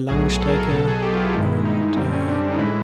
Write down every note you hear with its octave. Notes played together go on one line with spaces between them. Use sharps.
B1 A2 F#3 G#4
G#4
A4
A#4
A4
B1 B2 F#3 A4
G#4
G4
F4
E4
G2 D#3 G#3
D#4
F#2 D3 G3 C4
C#4
D4
D4
D#4
A2 E3 G#3 E4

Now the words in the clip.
langen Strecke und äh,